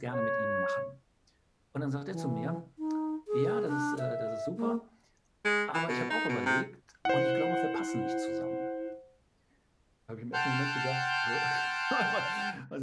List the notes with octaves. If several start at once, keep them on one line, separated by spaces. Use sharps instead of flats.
C#5
E3
D#4
G#4
D4
E5
A#3
G#3
E3
B2
D#4
B2
C3
E4 C5 F#5
F#5 G5 A5 C6 F6 G6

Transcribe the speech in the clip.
gerne mit Ihnen machen. Und dann sagt er zu mir, ja, das ist, äh, das ist super, aber ich habe auch überlegt und ich glaube, wir passen nicht zusammen habe ich im ersten Moment gedacht, was